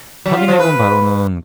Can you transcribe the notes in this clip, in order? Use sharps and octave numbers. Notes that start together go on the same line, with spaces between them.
F#3
F4
F3
B4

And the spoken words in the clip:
확인해 본 바로는